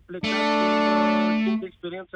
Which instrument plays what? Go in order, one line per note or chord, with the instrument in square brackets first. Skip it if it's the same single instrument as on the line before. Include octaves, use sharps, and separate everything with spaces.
[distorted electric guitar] A3 [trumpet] D4